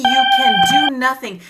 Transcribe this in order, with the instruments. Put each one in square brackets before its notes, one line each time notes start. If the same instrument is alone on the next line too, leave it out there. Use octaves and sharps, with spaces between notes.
[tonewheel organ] G5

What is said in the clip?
you can do nothing.